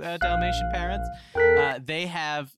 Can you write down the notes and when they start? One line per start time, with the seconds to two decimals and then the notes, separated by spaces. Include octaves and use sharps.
0.21 A#1 F5 F#6
1.35 E2 A4 A#4 G5 F#6 B6